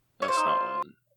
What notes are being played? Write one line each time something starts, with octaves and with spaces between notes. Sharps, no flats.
C#5
F4 C5
D#4
F4